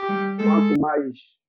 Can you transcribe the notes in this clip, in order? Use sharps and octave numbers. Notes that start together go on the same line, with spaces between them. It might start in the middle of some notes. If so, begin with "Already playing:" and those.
Already playing: G4
G3
G#3 A4